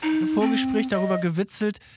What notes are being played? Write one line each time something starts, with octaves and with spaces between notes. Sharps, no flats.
D#4
C4
D#5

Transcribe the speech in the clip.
im Vorgespräch darüber gewitzelt,